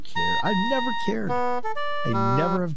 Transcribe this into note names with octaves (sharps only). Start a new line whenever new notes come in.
A#5
A#5
B3
A4
D5
G3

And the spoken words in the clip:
cares? I never cared. I never have